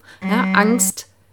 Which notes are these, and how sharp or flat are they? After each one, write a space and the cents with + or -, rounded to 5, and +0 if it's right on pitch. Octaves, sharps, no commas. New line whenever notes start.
F#3 +40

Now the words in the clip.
Ja, Angst,